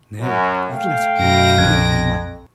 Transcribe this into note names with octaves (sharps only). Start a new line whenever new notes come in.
F#2
A3 F5 G5
F#2 B2 A#6 D7
A#1 F2 F#6 G#6